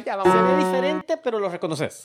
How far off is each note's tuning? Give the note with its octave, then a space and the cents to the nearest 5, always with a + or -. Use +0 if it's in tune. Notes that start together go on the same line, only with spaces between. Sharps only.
F#3 +0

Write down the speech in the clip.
ya vamos se a ve diferente, pero lo reconoces.